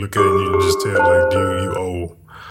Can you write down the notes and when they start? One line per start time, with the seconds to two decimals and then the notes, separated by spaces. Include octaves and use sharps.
0.17 G4 C#6 D6
0.53 G4
0.95 C5 A5
1.36 A#4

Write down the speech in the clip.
look at and you just tell like do you you owe.